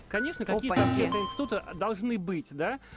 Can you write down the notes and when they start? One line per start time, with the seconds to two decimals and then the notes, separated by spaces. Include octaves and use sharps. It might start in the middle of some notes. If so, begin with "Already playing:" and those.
0.15 F#6
0.76 F#2 A#2 C4
1.12 C6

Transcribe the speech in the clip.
Конечно, какие-то общественные институты должны быть, да,